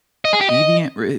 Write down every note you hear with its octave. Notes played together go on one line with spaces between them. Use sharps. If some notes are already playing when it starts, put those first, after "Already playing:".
D#5
G#4
G4
D#5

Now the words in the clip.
Deviant re-